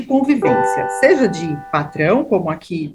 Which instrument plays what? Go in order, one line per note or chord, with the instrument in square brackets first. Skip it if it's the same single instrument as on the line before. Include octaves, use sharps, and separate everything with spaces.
[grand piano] G4 B4 A5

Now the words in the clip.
convivência, seja de patrão, como aqui